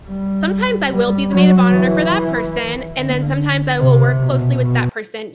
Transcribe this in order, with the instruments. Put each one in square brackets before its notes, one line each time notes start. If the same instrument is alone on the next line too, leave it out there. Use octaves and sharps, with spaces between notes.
[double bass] G3
G3
F#3
E3
D3
C3
B2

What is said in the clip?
Sometimes I will be the maid of honor for that person. And then mm-hmm. sometimes I will work closely with that person.